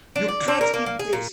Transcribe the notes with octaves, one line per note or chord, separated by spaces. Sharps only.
D4
D5
D4
A#4
A#3
A#3
G#4
A#2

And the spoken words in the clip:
you can't eat this.